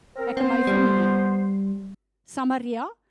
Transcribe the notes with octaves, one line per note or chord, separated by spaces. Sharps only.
C4 A#4
B3 C4 C5
G3